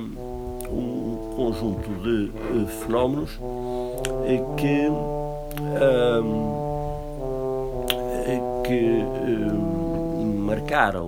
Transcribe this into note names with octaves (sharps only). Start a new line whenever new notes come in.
B2
A2
A2
B2
C3
D3
D3
C3
B2
B2
C3
E3
D3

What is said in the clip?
um conjunto de uh, fenómenos uh, que, que um, marcaram